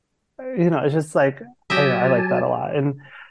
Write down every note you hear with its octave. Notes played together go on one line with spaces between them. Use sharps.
F#3 G4 D#5 E5 G#5 A5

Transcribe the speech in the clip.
you know, it's just like I know I like that a lot. And